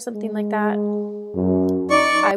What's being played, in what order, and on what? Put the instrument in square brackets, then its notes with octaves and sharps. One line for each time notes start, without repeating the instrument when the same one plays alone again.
[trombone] G#3
F#2
[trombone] D#4 [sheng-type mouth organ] D5 C#6